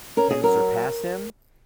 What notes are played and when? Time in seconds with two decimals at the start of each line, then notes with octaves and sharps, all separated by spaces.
0.17 C#4 A#4
0.30 G#4
0.43 F#3 A#4